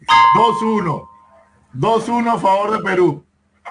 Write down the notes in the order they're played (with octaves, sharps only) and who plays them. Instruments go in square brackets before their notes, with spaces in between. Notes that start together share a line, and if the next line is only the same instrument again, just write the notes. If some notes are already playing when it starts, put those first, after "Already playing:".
[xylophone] A#5 C6 D#6 G#6 C7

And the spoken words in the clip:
2-1. 2-1 a favor de Perú.